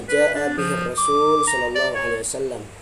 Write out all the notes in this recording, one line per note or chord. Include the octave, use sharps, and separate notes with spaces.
B4
D4
F3
D6
A#5
D5
C#5